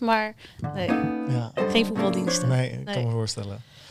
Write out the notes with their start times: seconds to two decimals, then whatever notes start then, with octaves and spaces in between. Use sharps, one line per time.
0.64 D3
0.88 A#3 B3 C#4 D#4 G4 A4
1.57 F#2 D3 G3 A4 C5 D#5
1.95 A2 C#3 A3 A#3 D4
2.27 F3 D4 C5 C#5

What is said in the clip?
Maar nee, Ja, geen voetbaldiensten. nee, ik kan me voorstellen.